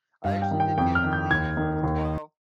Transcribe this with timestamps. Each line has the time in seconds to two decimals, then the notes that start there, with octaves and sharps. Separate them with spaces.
0.24 G2 F5
0.42 G5
0.51 D#3
0.60 G5
0.78 F2 G5
0.95 F6
1.04 D#3
1.13 G6
1.30 D#2 G#6
1.57 D#3
1.83 D#2